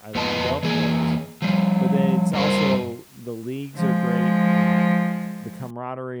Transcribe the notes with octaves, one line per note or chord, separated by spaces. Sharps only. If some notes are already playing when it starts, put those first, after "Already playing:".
F2 B3 F4 B4 D#5 A5
E3 A#3 G#4
F3 G3
G2 G3 F4 A#4 C5
F3 G#3